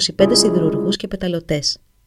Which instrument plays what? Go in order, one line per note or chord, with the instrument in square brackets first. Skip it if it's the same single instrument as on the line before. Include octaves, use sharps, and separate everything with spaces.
[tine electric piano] C#3 G3 G#3 E4 F4 G#4